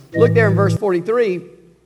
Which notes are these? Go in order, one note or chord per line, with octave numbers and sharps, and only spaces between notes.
A2 E3 D#5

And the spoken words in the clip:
Look there in verse 43.